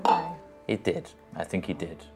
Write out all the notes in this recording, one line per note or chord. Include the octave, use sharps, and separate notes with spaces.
A5 A#5